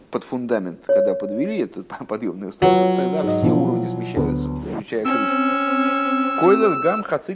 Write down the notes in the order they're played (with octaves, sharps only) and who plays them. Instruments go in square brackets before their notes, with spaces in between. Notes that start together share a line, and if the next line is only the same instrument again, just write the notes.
[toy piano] C#5
[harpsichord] F#3 [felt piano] F4 B4 C#5
[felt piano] G#2 D#5
B2 E3 F3
D2 B3
[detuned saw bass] C4 [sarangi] C#4 [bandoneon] E6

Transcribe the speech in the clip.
под фундамент, когда подвели это подъемное устройство, тогда все уровни смещаются, включая крышу. Койлер гам хацы